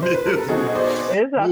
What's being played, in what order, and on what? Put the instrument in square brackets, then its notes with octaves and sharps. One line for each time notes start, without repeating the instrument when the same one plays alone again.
[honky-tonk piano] C5
B4
A#4
A4
B2 F#3 A3 C4 D#4 F#4 G#4
D#5
C5 D5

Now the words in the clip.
mesmo. Exato,